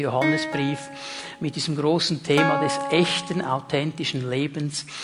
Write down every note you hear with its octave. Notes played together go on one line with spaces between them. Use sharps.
D#4
C#4
C#4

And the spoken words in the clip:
Johannesbrief, mit diesem großen Thema des echten, authentischen Lebens,